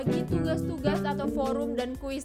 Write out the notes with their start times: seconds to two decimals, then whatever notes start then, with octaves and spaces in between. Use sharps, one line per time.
0.06 D3 F#3 G#3 B3
0.30 F#2 C3 E3
0.84 C#3 G3
1.23 A3 A#3 D4
1.47 A#3